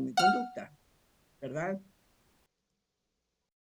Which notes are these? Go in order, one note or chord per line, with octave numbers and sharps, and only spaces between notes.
F#5 F6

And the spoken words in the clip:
mi conducta, ¿verdad?